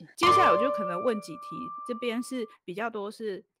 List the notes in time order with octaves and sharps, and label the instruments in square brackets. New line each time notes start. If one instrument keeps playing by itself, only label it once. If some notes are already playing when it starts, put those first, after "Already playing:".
[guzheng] D5 C6 [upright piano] D6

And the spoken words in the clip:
啊。接下来我就可能问几题，这边是比较多是